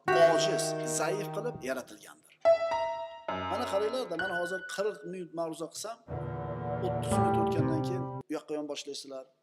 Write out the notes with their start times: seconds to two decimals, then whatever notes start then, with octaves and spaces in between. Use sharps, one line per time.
0.08 D#3 F#4 G4 E5
2.45 E5
2.71 A#5
3.28 F#2
4.19 F#6
6.06 E2 A#2 D3
7.11 A2 G3
7.58 C3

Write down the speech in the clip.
ojiz, zaif qilib yaratilgandir. Mana qaranglarda mana hozir 40 minut ma'ruza qilsam, 30 minut o'tgandan keyin u yoqqa yon boshlaysizlar,